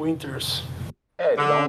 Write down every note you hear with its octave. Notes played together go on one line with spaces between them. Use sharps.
D3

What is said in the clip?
Winters. É, ele dá um